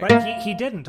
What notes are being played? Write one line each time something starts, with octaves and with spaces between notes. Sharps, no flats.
A#3